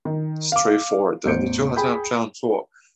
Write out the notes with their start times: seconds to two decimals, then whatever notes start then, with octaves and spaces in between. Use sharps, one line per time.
0.05 D#3
0.52 F5 D6
1.25 A1 E2 C5 G6 C#7 D7
1.76 G#4 G5 B5 G6